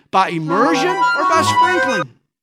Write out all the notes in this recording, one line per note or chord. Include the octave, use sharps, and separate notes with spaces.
C#4
E3
G5
B5
F6
F#4
G#2
B5
F#5
C5
D#6